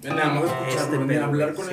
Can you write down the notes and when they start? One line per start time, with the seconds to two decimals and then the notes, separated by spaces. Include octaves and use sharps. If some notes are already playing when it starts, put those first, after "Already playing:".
0.10 F3 D5 G5 D#6
0.33 F5 F#5
0.46 C3 C4
0.73 F#4 C#5 D5
0.90 E4 C#5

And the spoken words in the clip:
Nada más escucharlo, Este hablar con sí.